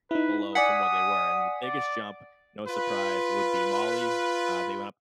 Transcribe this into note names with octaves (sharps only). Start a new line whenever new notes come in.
D#4 E4 B4
D5 F#5 G#5 D#6 B6
D5
F4 B4